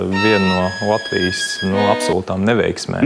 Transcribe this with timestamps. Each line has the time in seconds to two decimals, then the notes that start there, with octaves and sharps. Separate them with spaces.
0.13 A#5 E6
0.63 G#6
1.72 B3 D#4